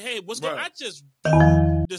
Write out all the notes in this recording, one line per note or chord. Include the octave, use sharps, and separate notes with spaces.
D#3
E2
F3